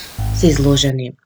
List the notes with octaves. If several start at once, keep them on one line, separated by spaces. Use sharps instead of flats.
G#1